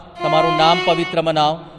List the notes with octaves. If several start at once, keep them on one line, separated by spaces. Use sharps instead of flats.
F4
F#4